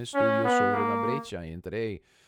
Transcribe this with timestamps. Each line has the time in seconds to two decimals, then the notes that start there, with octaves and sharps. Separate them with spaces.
0.14 C#4
0.44 B3
0.74 A#3